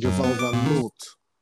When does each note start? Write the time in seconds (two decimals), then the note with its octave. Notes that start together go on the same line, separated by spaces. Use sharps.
0.05 F#2
0.24 B3
0.39 D6
0.53 A#2
0.66 D#3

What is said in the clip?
geval van nood.